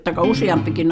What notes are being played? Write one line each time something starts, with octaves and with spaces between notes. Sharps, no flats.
F1
C4
C#3
G#2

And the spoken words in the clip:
taka useampikin